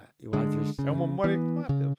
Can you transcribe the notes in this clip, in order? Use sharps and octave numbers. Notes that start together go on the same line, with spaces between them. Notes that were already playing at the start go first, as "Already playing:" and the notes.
D3 G#3
C#3
E3 B3
C#3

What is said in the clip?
Eu às vezes. É uma memória que te marca.